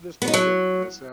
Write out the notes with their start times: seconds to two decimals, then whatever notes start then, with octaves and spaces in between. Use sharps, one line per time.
0.22 B3
0.28 D#4
0.34 F#3